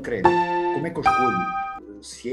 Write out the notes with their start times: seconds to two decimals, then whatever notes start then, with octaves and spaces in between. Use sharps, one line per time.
0.24 F3 A5
1.06 G5 D#6